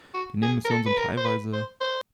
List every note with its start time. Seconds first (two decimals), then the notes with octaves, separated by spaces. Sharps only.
0.14 F#4
0.42 G#4
0.65 A#4
0.70 A4
0.87 B4
0.98 A#4
1.17 C5
1.25 B4
1.53 C5
1.81 C5